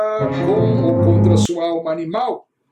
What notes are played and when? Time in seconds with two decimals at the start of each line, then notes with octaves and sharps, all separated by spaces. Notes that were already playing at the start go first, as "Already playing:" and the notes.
0.20 C#3 C4
0.40 F3
0.58 A#2 C4
0.78 C4
0.96 G#2 F3
1.15 G#3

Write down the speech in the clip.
com ou contra sua alma animal.